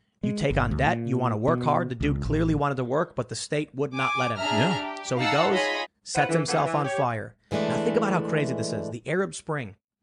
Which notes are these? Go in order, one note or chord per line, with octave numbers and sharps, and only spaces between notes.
G#3
G1
D2
A#2
B2
C#2
A1
G#5 D6
D4 G#4 E5 A#5 F6
G4
D#4 F5 F#5 A5 E6
F4 G#4 C#5 D#5 B5
E4 B4 C5 F#5
D3 E3
C#3 F3 A#3 A4 B4 F#5
E3
G4 C#5
D3 E3 G#3 A3 D4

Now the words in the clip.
You take on debt. You want to work hard. The dude clearly wanted to work, but the state would not let him. Yeah. So he goes, sets himself on fire. Now think about how crazy this is. The Arab Spring.